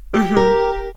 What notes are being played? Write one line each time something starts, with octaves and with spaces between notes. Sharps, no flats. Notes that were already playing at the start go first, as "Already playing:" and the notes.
G4
A#4